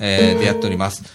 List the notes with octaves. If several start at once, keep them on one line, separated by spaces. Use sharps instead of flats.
A3 A#4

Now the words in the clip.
えーでやっております。